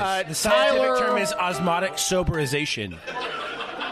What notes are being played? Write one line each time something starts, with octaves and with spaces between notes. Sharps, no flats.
D5 D#5 C6
D#4 E5
G4 E5 F5
A5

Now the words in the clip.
Uh, the scientific Tyler- term is osmotic soberization.